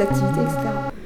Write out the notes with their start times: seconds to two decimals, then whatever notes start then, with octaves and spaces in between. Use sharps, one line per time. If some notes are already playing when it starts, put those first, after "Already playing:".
Already playing: C#4
0.11 C3
0.32 D#3
0.55 C3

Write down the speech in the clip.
activités, etc.